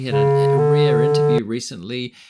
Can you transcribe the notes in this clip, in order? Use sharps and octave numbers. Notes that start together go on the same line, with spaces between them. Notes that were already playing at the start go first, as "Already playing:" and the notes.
C#3
D3